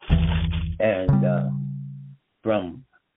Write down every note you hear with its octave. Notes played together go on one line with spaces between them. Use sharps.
F#1 D#2 E3
C#3 G3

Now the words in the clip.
And uh, from